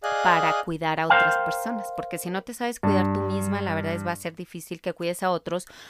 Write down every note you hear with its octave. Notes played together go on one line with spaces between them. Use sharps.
G#4 D5 D#5 F5 G#5 F#6
A#4 C5 F5 G5
G2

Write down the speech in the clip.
para cuidar a otras personas, porque si no te sabes cuidar tú misma, la verdad es va a ser difícil que cuides a otros